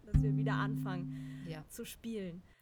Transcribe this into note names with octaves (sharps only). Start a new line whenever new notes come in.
D3 C4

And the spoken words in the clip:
dass wir wieder anfangen ja. zu spielen.